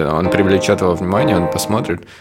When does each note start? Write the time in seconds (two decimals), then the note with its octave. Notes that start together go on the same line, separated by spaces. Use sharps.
0.24 D#3 A3 C4
1.15 D#3 A3 C4